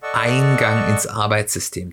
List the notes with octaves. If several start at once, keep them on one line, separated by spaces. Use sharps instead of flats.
A4 D5 D#5 F#5 C#6 E6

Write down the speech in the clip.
Eingang ins Arbeitssystem